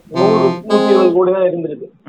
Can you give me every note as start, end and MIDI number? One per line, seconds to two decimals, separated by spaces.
0.16 0.49 48
0.16 0.57 53
0.70 1.10 56
0.70 1.07 60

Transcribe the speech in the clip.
நூறு நூத்தி இருபது கோடி தான் இருந்திருக்கு.